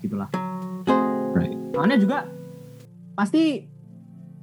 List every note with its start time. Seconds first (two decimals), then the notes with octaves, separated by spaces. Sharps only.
0.34 F#3
0.87 A3 C4 F#4 G#4 C5 D#5
1.74 B4